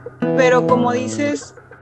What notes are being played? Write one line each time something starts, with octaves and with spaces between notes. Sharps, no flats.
E3 B3
E3
A2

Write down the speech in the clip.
pero como dices,